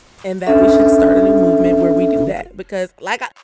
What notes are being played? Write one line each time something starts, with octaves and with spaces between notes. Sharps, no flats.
C#4 D4 A4 E5